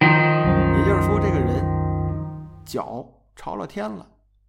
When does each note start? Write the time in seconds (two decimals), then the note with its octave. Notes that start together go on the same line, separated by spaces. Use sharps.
0.01 D#3 F3 D#4
0.44 C2 F#2 C5